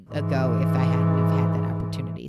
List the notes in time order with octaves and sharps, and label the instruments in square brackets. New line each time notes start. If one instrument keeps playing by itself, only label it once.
[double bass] G#2 E3